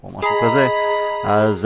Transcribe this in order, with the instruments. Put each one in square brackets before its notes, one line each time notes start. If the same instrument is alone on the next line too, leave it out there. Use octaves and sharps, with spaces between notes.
[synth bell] G#4 A#5 [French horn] D#5 [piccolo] B5